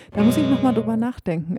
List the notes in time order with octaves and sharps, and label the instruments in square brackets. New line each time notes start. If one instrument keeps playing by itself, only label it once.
[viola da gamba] F#2 B2 G#3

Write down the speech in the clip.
Da muss ich nochmal drüber nachdenken.